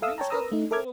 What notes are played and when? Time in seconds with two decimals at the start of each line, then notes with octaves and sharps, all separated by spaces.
0.02 A4 E5 F5 D#6 E6
0.18 C#5 G5 A5 A#5
0.30 A#4 B4 A#5 D#6 E6
0.52 A3 D#4
0.71 A4 A#4 E5 D6 F6 G#6